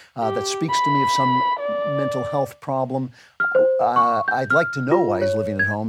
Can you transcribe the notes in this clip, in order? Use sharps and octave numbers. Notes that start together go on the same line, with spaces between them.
G4
B5
D5
F6
C5
C#6
G6
F6
F4
C#5
G#6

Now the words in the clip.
Uh, that speaks to me of some mental health problem. Uh, I'd like to know why he's living at home.